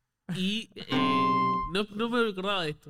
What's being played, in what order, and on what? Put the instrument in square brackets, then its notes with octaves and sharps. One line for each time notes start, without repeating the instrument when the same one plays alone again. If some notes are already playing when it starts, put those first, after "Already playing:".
[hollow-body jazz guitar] B1 G2 C3 [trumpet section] C6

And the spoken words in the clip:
y eh, no, no me recordaba de esto.